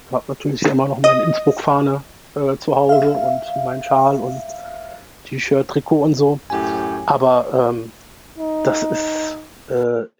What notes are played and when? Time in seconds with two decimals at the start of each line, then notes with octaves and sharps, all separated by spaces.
1.04 D#5 D#6
2.89 E5 F5
6.50 F#2 A2 G4 G#5
8.38 D#4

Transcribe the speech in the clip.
Ich habe natürlich immer noch meine Innsbruck-Fahne äh, zu Hause und mein Schal und T-Shirt, Trikot und so. Aber ähm, das ist, äh,